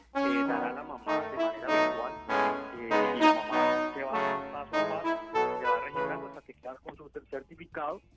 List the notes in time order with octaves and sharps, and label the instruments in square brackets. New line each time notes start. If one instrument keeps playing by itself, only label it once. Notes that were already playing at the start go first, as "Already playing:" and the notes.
[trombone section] C#4
D#3 F#3 B3
D#3 A3 D#4
E4
B2 F#3 A3 D#4
A2 G#3 B3 C#4
C#3 G#3 B3 D#4
D#4
B2 F#3 B3 D#4
C#3 F#3 A3
A2 E3 G#3 D#4
E4
B2 F#3 B3 A4
B4
C#3 E3 A3 B4